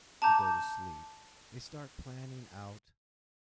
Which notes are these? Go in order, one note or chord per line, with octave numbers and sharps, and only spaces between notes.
A5 A#5 D6 G6